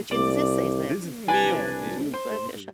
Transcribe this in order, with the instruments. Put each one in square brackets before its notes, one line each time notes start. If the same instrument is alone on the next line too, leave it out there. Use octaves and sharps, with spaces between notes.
[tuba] C2 [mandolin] D5
[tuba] C2 [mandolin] D4 B4 G#5
[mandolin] C5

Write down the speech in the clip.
Eu tinha 16, né? 16? Meu É, Deus. A gente vai fechar.